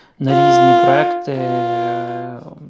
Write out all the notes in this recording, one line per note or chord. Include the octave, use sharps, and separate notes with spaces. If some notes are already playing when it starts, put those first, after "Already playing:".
F4
F4